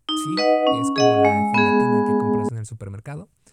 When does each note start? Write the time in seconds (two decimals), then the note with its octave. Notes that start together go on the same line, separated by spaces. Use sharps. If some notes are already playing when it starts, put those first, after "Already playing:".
0.09 D#4
0.37 B4 D#5 F#5
0.67 C#4
0.96 G#4 D#5 F#5
1.25 G#3
1.54 B3 G#4